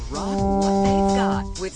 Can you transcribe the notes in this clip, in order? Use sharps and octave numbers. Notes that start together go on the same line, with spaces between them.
G3